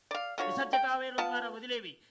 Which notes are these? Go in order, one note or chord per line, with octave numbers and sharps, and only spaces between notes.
D5 F5
D3 F4 F#4 C#5
G5
B3 F4 A5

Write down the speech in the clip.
విసర్జకావయుల ద్వారా వదిలేవి.